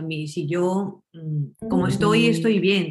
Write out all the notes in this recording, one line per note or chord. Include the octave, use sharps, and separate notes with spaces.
A3
C4
C3
G3
E3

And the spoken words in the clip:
mí, si yo mm, como estoy, estoy bien,